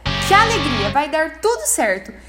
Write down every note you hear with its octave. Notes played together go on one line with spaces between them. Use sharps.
F#1 C#4 G4